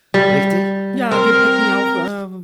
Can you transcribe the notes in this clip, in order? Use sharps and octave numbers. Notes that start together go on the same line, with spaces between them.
G3
C4 A#4